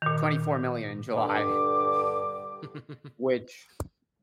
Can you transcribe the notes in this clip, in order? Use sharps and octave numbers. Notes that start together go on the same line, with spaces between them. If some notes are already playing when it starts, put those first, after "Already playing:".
A#2 D#3
G2 D3 D6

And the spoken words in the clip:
24 million in July, which